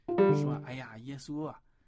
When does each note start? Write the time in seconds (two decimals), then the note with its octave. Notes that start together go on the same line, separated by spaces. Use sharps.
0.08 F4
0.18 G3
0.29 D3